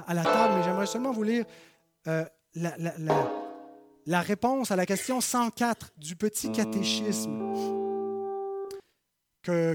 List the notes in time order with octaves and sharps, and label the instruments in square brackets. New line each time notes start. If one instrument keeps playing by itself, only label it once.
[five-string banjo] E3 A4 C5 A5
[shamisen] C#3 D#4 B4
[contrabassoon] A2
[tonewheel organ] G4